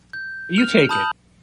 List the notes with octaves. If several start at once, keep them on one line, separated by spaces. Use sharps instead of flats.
G6
F6 F7
A5 B5 D#6 G6 F#7